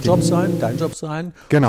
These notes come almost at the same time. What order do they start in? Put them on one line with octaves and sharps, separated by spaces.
A#2 D3 F3 E3